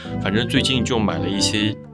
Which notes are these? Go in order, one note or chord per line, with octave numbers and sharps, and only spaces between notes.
B1 A2 E3 G3 B3
F2 D3 G3
A1 G2 E3 C4
D4
A2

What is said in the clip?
反正最近就买了一些